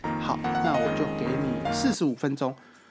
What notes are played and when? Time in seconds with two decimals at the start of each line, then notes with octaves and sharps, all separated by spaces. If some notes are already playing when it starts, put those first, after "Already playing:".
0.04 F2 D#3 A#3 A#5
0.44 F2 D#3 A#3 F#5
0.55 F#5
0.64 F5
0.74 D#5
0.85 F2 D#3 G#3 C#4
1.25 F2 D#3 G#3 C#4
1.65 F#2 D#3 A#3 D#4 F5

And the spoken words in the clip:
好，那我就给你四十五分钟。